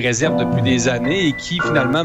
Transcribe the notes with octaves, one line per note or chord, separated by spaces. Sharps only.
F3 B3 D5
B6
A#2 D5 D6 F6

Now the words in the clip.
réserves depuis des années, et qui finalement